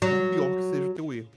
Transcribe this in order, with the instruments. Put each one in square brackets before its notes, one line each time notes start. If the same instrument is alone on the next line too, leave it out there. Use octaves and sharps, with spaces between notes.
[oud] F#3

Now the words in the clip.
por pior que seja o teu erro.